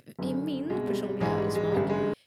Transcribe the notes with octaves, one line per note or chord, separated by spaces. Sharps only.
F#1 F#2 D3
C2 B2 G#3
G3
G3
A#1 G#2 E3 G#3
G3
G#3
A1 G2 D3 G3
G#3